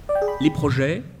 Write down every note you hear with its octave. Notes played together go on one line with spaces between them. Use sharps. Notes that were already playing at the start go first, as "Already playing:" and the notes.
D5
G5
G#4
B5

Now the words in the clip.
les projets,